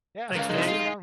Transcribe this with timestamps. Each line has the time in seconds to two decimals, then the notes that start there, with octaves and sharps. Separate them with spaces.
0.35 C#2 A#4 F5
0.49 C2 F#2 G#3 D#4
0.67 F4